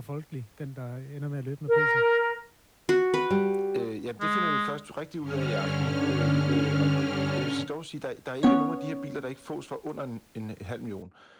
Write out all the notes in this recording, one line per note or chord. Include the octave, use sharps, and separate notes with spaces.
A#4
F#4
B4
G3
G#3
G2 D3 C#4 F6
B3 C#4 C#5